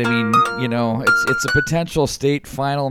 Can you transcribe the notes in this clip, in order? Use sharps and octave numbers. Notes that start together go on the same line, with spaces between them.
A#3 F4 F6
D#6
F6
F6
F6
F#6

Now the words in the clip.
i mean you know it's it's a potential state final